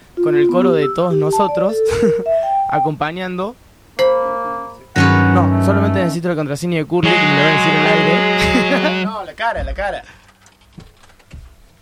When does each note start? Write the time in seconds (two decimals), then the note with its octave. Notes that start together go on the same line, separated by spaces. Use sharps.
0.17 F4
0.49 B3
0.62 G4
0.82 E6
1.10 G4
1.33 A5
1.49 D5
1.69 A4
1.88 A#4
2.26 E5
2.43 G5
2.68 G5
3.99 A#3 C5 B5
4.96 G2 D#3 F#3 C#4 B4 F#5 A#6
5.51 A3
7.04 F#3 G#3